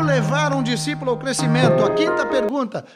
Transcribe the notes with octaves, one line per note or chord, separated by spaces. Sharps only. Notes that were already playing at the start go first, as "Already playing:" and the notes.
Already playing: D#3
D#3
C3 F3
D#4 G#4
F4 A#4
D#4 G#4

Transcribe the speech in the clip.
levar um discípulo ao crescimento? A quinta pergunta: